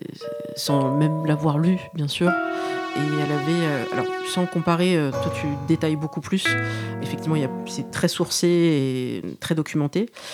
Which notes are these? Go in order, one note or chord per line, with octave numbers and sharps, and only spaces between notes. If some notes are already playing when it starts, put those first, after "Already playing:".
A#4 D5
A#4 C#5 D5 E5 B5
E4 F#4 F5
F#2 A#2 C#4 B4 G#5
A2 B3 E4
F#3 A#3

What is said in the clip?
sans même l'avoir lu, bien sûr. Et elle avait, euh, alors sans comparer, euh, toi tu détailles beaucoup plus. Effectivement, c'est très sourcé et très documenté.